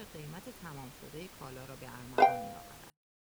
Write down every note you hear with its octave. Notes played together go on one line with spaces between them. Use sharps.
B4 F5 G5